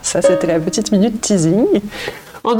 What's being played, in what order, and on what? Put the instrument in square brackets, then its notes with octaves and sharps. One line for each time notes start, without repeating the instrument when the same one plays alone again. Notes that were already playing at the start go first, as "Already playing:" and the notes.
[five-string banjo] D#4 C#5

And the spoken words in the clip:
ça c'était la petite minute teasing. En